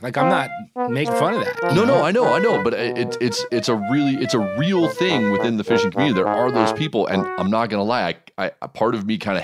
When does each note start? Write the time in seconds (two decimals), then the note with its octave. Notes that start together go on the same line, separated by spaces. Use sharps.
0.19 C4 F5
0.77 B3
0.87 A#4
1.05 A#3 C5
1.26 B4
1.35 C5
1.44 B4
1.54 A#4
1.63 F3
1.91 F3
2.21 D#3 B4
2.50 D3
2.78 B2
3.07 A#4
3.27 A#4
3.36 B4
3.50 D#5
3.65 E5
3.79 F5
4.14 F5
4.23 E5
4.37 D5
4.74 B4
4.80 A2 C5
4.95 B4
5.09 G#2
5.38 A2
5.67 G2 A#4
5.96 G2 B4
6.10 C5
6.24 G#2 G#4
6.54 A2
7.11 G2 F#4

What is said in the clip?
Like I'm not making fun of that. No, know? no, I know, I know, but it, it's it's a really it's a real thing within the fishing community. There are those people, and I'm not gonna lie, I, part of me kind of